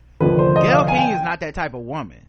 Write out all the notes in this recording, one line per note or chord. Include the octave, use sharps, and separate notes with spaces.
F1 D#2 D3 F3 B4
C5
D#5
F5
G#5
G5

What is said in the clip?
Gayle King is not that type of woman.